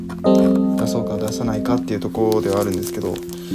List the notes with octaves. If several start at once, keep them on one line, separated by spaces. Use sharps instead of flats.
G3 C4 A4 D#5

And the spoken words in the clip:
出そうか出さないかっていうところではあるんですけど